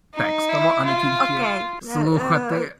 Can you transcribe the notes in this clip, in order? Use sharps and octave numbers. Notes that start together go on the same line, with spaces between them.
D#4
E4
F4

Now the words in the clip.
текстово, а не тільки Окей, е, слухати.